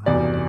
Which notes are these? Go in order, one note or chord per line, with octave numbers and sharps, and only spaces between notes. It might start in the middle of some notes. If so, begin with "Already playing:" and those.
F1 E2 B2 D5